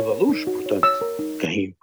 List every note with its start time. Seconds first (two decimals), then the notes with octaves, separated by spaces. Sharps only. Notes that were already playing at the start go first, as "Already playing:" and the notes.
Already playing: C#5
0.11 A#4
0.29 D#4
0.47 F#4
0.66 C#5
0.83 C#5 E6
1.01 A#4
1.19 D#4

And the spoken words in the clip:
valores, portanto, quem,